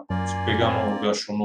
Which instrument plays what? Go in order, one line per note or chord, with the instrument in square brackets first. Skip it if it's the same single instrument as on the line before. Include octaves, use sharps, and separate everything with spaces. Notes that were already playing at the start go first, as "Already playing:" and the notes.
[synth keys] F#2 [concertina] A#3 F4 D5 [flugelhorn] G#5
[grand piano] C4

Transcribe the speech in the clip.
Né? Pegando um gancho no.